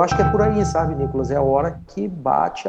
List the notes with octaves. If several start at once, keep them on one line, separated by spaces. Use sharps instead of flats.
D2 A#2 C#3 E3 G5 E6